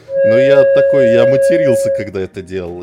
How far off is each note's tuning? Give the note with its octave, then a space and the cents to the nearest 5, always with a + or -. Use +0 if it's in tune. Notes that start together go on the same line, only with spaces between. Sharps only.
C#5 -20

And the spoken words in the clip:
но я такой, я матерился, когда это делал.